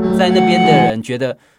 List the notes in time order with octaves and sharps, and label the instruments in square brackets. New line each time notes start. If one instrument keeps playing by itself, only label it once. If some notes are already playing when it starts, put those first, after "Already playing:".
Already playing: [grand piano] F#3 A3
[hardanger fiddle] F#5
[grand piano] E3 G#3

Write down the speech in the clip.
在那边的人觉得